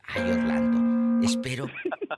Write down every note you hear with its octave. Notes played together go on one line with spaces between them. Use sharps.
A#3 C5